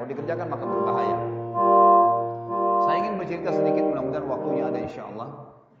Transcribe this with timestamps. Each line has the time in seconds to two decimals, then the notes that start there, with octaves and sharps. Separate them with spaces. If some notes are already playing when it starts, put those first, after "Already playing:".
0.13 A#2
0.60 G3 A#3 F4
1.07 A#2
1.54 G3 A#3 F4
2.01 A#2
2.47 G3 A#3 F4
2.94 D#2
3.41 D#3 G3
3.87 D#2
4.35 D#3 G3